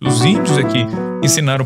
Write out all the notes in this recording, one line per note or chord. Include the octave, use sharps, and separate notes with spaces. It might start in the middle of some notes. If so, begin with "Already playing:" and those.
A2 D4 F#4
D4 F#4
F#3 B3 E4
D4 F#4
A2 E4
F#3 B3
E3 E4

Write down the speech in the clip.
Os índios é que ensinaram